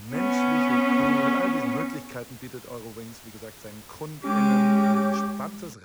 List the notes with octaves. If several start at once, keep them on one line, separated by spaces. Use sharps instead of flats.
B3 C#4
G#3 C#4 G4 D6